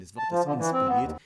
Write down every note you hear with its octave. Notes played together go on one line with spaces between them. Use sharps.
A5
F3
D3
E3
C4
B3
D#2